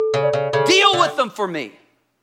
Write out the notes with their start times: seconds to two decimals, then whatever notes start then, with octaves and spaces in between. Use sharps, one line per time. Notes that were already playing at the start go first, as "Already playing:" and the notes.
Already playing: A4
0.14 C#3
0.23 D5
0.33 C#3
0.53 C#3 A4
0.83 G5
0.93 D3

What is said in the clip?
Deal with them for me,